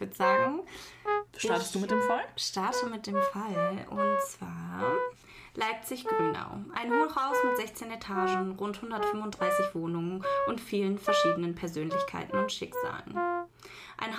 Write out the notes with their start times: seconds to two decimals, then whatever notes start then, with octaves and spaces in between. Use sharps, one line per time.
0.22 C5
1.06 G#4
1.47 A#4
1.89 B4
2.73 B4
3.14 C#5
3.56 D5
3.98 C#5
4.81 B4
6.06 A4
6.90 A#4
7.32 B4
8.15 F#4
8.99 G#4
9.41 D5
10.24 C#5
11.07 D5
11.91 C#5
12.33 C5
12.74 B4
13.16 F4